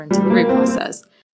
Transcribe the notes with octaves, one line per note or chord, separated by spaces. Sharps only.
G3
A#3
C4